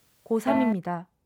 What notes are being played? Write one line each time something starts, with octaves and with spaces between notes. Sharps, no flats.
A3